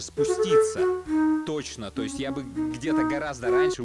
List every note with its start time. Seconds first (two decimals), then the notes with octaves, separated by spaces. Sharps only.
0.17 A4
0.28 F#4
0.38 A4
0.48 A4
0.77 F#4
1.07 D#4
1.96 C#4
2.11 C#4
2.26 C#4
2.55 D#4
2.85 D#4
3.45 F#4